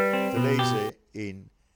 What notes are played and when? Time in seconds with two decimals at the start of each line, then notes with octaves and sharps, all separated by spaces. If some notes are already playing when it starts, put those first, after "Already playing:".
Already playing: G3 B4
0.13 C4
0.37 B2
0.59 G4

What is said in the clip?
Te lezen in,